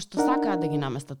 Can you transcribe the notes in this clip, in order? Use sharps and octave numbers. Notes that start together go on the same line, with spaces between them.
D4 D#4 A#4 F#5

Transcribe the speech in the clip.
што сакаат да ги наместат